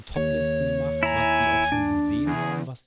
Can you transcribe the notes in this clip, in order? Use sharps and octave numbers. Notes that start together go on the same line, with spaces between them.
D#2 C#5
E4 G#5 A#5
D4
E2 G#4